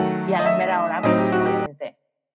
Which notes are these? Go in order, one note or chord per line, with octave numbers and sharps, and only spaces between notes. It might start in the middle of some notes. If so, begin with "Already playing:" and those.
Already playing: D#3 F#3 A3 F#5
D#5
E5
A2 F#3 C4 D#4 D#5
G4
F#4
G4